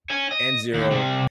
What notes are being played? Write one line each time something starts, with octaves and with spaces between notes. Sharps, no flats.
C#5 G#5
D#5
D#2
C3 G3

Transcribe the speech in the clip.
And zero.